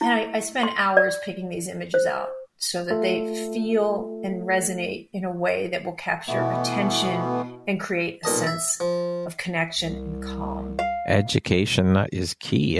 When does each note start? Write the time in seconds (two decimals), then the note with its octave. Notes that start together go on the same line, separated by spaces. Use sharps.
0.01 E4
0.63 C6
0.97 D5
1.94 C5
2.90 A3 F4 A4 E5
6.28 B2 E3 A3 B3 E4
8.23 B1 A#2 D#5 A5
8.47 E5
8.80 F3
9.76 C2
10.79 F5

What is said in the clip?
And I, I spend hours picking these images out so that they feel and resonate in a way that will capture attention and create a sense of connection and calm education is key.